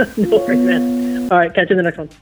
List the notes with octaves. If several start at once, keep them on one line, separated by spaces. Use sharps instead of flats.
F4
C#5
B3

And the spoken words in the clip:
no worries, man. All right, catch you in the next one.